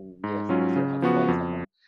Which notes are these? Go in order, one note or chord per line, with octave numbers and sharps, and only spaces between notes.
G#2
F#3 C#4 F4
C#3
F3 B3 F#4
F2